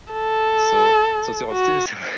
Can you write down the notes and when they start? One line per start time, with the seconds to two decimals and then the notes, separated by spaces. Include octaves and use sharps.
0.13 A4
1.52 F#4